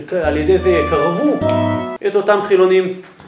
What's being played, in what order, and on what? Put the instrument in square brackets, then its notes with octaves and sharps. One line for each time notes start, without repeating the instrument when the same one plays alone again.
[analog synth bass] E2
[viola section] D5
[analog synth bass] G#2 [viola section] F#3 B3 E5 [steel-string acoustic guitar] D#4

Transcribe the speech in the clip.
על ידי זה יקרבו את אותם חילונים,